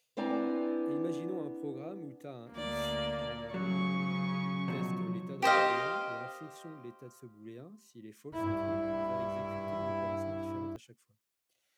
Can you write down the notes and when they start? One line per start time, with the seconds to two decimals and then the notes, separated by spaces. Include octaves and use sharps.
0.17 B3 C4 D4 E4 G#5 A#5
2.53 D2 A#3 D5
3.54 C#3 F#3 C#6
4.68 B2 F3 F#3
5.42 G4 C5 D#5 F5
8.33 G2 E4